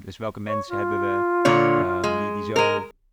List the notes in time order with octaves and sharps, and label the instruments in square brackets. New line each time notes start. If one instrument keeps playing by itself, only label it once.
[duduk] C#5
F4
[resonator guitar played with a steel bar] A#2 D3 C#5
G#3
G#3 A#4